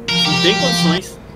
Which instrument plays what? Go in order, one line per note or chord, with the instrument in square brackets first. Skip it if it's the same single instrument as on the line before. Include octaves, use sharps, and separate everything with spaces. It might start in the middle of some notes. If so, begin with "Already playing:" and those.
Already playing: [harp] A#3
[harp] F3 [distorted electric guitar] A#4
[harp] G3 [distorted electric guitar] G4
[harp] F3
F3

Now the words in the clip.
não tem condições,